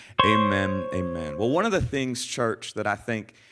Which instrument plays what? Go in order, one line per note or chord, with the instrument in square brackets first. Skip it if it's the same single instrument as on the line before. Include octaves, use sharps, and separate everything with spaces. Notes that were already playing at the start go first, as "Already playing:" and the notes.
[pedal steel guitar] C5 C#5 C6 C#6